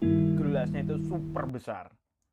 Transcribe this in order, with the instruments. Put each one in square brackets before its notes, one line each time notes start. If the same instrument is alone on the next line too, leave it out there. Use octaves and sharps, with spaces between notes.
[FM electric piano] G2 D#3 G3 A#3 E4